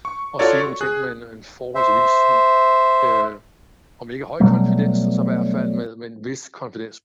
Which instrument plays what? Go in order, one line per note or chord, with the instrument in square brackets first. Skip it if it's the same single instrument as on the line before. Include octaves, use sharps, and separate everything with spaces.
[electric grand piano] C#6
F4 F#4 A4 A#4 C#5 D5
C#6
G#4 F#6
[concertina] C5 E5
[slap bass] B2 F#3 G3 A3